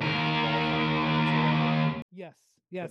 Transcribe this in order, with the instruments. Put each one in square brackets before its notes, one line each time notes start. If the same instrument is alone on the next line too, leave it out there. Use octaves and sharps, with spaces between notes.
[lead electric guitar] D#2 A#4